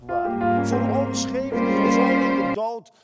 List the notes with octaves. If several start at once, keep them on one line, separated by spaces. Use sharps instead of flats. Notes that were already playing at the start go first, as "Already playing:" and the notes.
F4
G#2 G3 A#3 G4
F4
C#4
C4
C4
G3 A#3 C#4 F4 C5
G#3
A#3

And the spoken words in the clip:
waren. Voor ons gevende zijn zoon in de dood